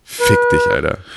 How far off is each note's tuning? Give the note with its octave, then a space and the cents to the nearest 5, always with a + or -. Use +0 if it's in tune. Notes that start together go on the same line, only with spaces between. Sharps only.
B4 -35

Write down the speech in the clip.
Fick dich, Alter.